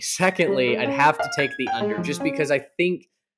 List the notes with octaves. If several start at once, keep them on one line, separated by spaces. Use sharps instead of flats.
A#6
G3
A3
C#4
A#4
F5
G#6
G5
G#3
F3
C#4